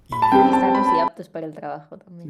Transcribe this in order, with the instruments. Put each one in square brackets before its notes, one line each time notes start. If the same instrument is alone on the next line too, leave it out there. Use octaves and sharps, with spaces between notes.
[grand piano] B5
A5
[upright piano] G3 C4 G4 B4 [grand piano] G5
[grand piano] A5
B5